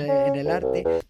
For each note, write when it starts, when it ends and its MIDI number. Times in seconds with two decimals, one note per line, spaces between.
0.08 0.32 61
0.45 0.56 38
0.62 0.78 36
0.84 0.97 40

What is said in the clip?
En, el, en el arte,